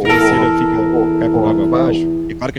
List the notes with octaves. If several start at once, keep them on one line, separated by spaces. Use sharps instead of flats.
E2 A4 A#4